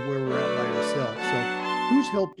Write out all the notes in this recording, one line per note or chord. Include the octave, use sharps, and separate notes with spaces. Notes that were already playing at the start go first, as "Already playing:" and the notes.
Already playing: A4 C5
D3 F#3 A3 B4 D5
B4 D5
F#3 B3 D4 F#5 A5
A5 C6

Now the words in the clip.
where we're at by ourselves. So, who's helped